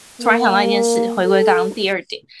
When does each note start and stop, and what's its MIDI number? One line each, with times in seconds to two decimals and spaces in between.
0.21 1.17 58
1.25 1.66 69